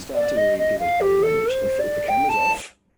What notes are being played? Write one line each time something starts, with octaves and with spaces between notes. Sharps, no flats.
D5
D#5
D#5
F5
G4
A4
C5
D5
G5
A5